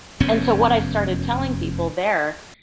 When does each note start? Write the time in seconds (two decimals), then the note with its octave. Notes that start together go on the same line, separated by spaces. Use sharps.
0.20 F1 F#2 B3 C#4